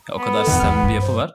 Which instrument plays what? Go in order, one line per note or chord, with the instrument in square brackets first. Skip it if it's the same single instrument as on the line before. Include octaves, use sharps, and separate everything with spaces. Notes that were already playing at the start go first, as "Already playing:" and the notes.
[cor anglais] B3
[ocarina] A4
[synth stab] F2 D#3 [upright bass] A2 [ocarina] F#5
[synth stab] E2 F6 [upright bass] G#3 C4
[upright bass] G2
[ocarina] C5